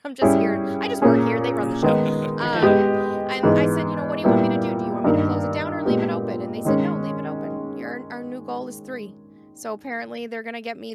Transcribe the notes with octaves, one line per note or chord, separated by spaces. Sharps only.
G3 C#4 E4 G#4
A#2 A#3 C#4 G#4
D#3 G#3 B3 D#4
G#3 B3 G4 B4 D#5
G#2 E3 G#3 B3
A#2 G3 B3 E4
G2 D#3 A#3 D#4 A#4
A#2 G#3 B3 G4
D#3 G#3 C#4